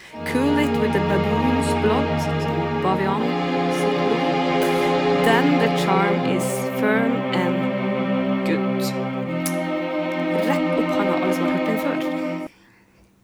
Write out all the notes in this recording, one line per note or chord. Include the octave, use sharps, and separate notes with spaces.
F2 D#3 A#3 D#4 G#4
D3 F3 C4 F4 G#4
C3 G3 C4
F3 C4 D#4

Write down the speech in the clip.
Cool it with a baboon's blood, altså en bavian sitt blod, ja. Then the charm is firm and good. Rekk opp hånda, alle som har hørt den før.